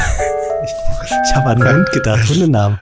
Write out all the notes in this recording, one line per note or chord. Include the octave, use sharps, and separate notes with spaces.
G#4 A4 D5 F#5
E5
B3 D#5 G5 G6
C5 E6 F6 G#6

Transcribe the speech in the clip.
Ich, ich habe an einen Hund gedacht, Hundenamen.